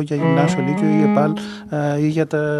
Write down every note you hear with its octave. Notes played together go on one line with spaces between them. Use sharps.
E3
F#3
G#3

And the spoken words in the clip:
για γυμνάσιο, λύκειο ή ΕΠΑΛ ή για τα